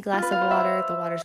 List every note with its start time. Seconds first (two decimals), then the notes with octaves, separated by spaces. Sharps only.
0.13 F4
0.23 B4
0.32 F5
0.41 C5
0.51 E5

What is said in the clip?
glass of water, the water's